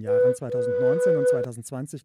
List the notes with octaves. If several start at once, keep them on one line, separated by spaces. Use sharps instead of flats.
B4
B4